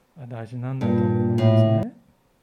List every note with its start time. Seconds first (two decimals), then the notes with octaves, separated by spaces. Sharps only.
0.81 G2 A#2
1.38 A2